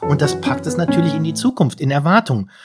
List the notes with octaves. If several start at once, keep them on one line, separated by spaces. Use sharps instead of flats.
F#2 E3 A4
F#4
C#4
B3
A2 E3 C#4